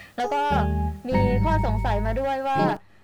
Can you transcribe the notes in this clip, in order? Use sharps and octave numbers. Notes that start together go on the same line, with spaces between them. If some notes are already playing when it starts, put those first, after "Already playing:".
G#4
D#2 G3 A3 G#5
G1 G#2 F#3 G3 A#5 C#7
D3 F3 F#3 G#3 D#4